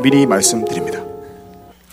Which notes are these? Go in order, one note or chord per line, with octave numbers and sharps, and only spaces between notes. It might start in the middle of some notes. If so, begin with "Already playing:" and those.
Already playing: B4
G#4
F#4
F4
G#4
A4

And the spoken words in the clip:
미리 말씀드립니다.